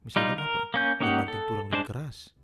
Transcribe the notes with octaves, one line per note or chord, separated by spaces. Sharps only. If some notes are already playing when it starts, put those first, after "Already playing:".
G3 D#4 F4
A#4
A#3 C#4 G6
A#3 C#4 D#4 G4 F#5
A4
G#3 D4 C5 A5